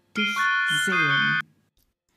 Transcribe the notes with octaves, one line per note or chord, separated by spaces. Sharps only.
F6 C7 D7 D#7 G7
C#6 F#6 A6
G7
C#6 D#6 G6 C7 D#7
C#6 F#6 C#7 G7